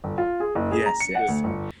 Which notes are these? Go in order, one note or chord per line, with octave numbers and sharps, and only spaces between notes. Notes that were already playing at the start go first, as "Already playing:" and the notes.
G1
F4
G#4
F#1
G#4
A#5
C#7
F#5
D2
G1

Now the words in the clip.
Yes, yes.